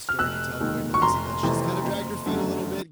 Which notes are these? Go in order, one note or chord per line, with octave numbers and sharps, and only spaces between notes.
F6
F1 E6 F#6
D#2 D#3 G#3
C#6
F1 A#5 C6
F2 C3 E3 A3
F#1
F#2 D3 F#3 A3